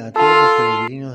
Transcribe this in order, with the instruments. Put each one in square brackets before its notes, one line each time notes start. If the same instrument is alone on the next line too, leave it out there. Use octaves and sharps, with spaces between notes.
[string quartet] F4 [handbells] A4 A5 E6